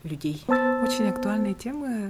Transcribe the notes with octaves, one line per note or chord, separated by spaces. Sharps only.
B3 C5 A5 E6 A6